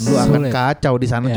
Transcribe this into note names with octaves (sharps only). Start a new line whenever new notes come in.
F#3 A3 C#4